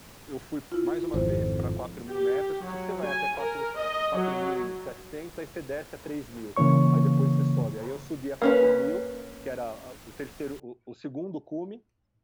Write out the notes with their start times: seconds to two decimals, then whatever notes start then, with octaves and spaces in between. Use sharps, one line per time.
0.72 E4 F4
1.14 G#1 F2 C5
2.10 G4
2.63 F#3
3.05 G#5
3.38 A#4
3.78 D#5
4.15 F#3
6.57 C#3 E3 A#3 C#5 C#6
8.42 A#3 C#4 B4